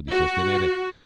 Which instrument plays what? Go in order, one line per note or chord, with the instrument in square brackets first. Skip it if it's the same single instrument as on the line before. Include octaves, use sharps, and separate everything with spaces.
[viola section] F#4